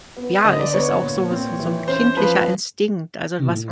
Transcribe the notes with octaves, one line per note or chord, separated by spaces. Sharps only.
B3
D3 D#5
D5
B3 C#5
A#2
C4
E3
C#4 C5
F3 B4